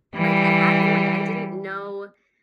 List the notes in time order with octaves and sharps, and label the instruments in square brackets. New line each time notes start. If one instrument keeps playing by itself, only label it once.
[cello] E3 G3